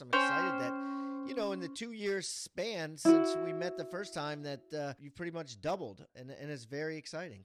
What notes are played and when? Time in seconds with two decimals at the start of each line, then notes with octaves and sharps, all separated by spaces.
0.13 C#4 C5 G5
3.05 E4 F#4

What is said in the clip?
I'm excited that you know in the two years span since we met the first time that uh, you've pretty much doubled, and and it's very exciting.